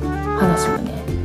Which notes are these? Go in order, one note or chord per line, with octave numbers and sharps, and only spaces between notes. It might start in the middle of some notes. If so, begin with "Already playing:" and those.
F#4
G4
G#4
F#3 A3 A4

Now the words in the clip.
話もね